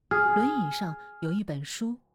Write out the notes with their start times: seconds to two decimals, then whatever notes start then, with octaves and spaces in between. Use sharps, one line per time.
0.11 G#4 F6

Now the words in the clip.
轮椅上有一本书